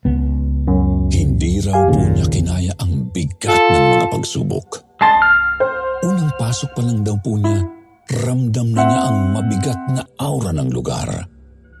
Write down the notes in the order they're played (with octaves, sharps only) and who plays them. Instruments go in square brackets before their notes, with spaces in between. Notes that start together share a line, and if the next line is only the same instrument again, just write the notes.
[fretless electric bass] C#2 B3
[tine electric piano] F#2
G4 F5 G#5
[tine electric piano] A#1 C#3 [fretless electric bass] D#2 A#2
[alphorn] F4 [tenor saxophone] A4
[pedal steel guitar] G#3 A5 C6 [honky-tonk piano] A6 C7
[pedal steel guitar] F6
[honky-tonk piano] C5
E4
[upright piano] C4 E5 F#5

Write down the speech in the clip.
Hindi raw po niya kinaya ang bigat ng mga pagsubok. Unang pasok pa lang daw po niya, ramdam na niya ang mabigat na aura ng lugar.